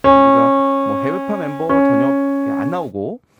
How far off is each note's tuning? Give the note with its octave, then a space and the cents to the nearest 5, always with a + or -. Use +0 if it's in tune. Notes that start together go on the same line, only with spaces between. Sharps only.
C#4 -20
C#4 +0